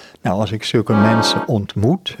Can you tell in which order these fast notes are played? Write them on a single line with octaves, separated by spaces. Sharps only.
G3 C#4 F3 A3 D#4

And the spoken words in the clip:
Nou, als ik zulke mensen ontmoet,